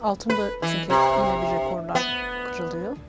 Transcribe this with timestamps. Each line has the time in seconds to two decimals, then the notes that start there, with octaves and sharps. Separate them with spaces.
0.30 B4
0.62 E3
0.90 C3
1.95 B3